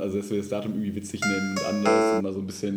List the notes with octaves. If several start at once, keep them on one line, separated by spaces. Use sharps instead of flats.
F5
C#5
A2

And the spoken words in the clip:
Also, dass wir das Datum irgendwie witzig nennen und anders und mal so ein bisschen